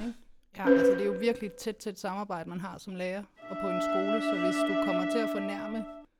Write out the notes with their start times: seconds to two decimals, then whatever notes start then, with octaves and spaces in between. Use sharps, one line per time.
0.65 C#4 B4 C5
3.42 D4 E5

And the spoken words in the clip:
Ikke? Ja. Altså, det er jo virkelig et tæt, tæt samarbejde, man har som lærer og på en skole. Så hvis du kommer til at fornærme,